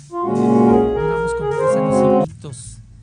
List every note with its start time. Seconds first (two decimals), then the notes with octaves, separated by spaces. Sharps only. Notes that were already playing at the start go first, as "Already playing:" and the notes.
0.12 F4
0.22 A#2 G#3 C#4 F#4
0.46 F#4
0.66 A#4
0.71 G#4
0.95 A#4
1.41 G#4
1.50 A#4
1.59 C5
1.67 C#3 G#3 C4 C#5
1.92 F#4